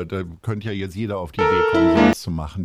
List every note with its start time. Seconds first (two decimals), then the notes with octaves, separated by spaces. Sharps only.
1.39 A4 A#4
1.75 E4
1.95 G#3 A#3 D4